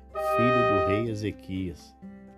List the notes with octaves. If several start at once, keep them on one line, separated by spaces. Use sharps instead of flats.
G4 D#5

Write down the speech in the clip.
filho do rei Ezequias.